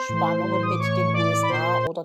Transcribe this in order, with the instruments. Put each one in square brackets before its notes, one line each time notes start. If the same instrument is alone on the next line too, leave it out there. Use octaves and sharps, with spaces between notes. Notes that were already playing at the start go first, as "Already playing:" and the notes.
Already playing: [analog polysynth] C5 C6
A2 E3
D#6
D6
C#5 C#6
D5 D6
B5
A#2 C5 C6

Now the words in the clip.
Spannungen mit den USA oder